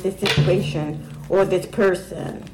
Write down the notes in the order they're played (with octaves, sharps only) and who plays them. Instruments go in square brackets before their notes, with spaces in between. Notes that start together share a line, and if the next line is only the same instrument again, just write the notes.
[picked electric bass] D3 A#3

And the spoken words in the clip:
this situation or this person,